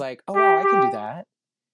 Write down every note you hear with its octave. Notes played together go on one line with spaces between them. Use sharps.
G4
G4